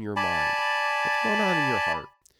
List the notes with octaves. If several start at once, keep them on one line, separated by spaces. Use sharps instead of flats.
D5 G#5 A5 B5